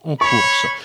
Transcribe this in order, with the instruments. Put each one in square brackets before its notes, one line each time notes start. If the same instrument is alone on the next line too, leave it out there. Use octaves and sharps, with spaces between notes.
[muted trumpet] C#5 [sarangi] B5 [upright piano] C#6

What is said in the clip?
en course.